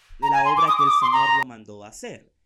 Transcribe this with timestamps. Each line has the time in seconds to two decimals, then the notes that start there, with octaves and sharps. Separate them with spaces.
0.23 A#5
0.33 G#5
0.45 C6
0.57 D6
0.68 D#6
0.79 D6
0.86 D#6
0.90 D6
1.02 C6
1.13 A#5